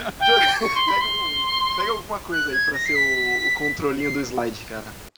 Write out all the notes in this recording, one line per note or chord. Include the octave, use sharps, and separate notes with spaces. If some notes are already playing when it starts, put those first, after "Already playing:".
G5
C#6
C6
B5
C6
F#6
G#6
A#6
C7
B6
C7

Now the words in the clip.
Johnny, pega um, pega alguma coisa aí pra ser o, o controlinho do slide, cara.